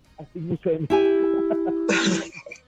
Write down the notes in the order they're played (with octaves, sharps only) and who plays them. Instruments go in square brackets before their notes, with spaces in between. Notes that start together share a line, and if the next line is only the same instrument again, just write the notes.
[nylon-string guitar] E4 G4 G#5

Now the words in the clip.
a Steve Buscemi.